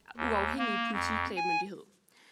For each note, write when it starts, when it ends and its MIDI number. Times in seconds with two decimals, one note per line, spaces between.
0.17 0.52 39
0.58 0.90 58
0.92 1.26 41
1.36 1.61 80